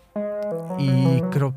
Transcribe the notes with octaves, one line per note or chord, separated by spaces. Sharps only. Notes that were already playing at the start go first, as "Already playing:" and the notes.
G#3
E3
F#3
F#3
E3
F#3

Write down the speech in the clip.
Y creo